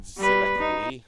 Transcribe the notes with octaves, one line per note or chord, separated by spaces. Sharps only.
G3 B4
D#4